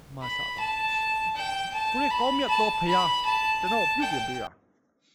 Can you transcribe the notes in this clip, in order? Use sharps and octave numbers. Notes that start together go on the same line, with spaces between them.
B5
A5
G5
A5
B5
A5
B5
A5
A5
G5